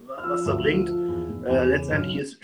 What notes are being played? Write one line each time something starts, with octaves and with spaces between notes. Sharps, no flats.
F6
F3 E6
D2
F3
F3
E2
E1
E2
C#3
B1 F6